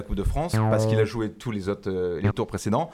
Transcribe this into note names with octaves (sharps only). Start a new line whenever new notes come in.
A2
G#2